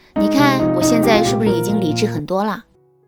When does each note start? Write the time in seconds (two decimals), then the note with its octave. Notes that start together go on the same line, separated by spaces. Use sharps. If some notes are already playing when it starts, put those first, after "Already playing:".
0.16 G#3 D#4
0.38 C3
0.59 F3 D#4
0.81 C3 D#4
1.02 G#3 G4
1.14 F4
1.25 A#2 G4
1.46 F3 A#4
1.68 A#2
1.89 A#2